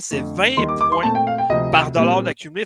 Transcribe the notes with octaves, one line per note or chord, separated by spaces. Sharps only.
F2 D3 A3
D#2 D#3 G3 C6
D6
D6
C6
A#2 A3 C4 A5
G5
F5
G5
D2 C3 F3 C4 D#5
A#2 G3 C4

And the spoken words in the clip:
c'est 20 points par dollar d'accumulé.